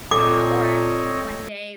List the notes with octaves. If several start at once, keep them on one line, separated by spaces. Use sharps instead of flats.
A#2 C4 A4 C#5 D#5 D6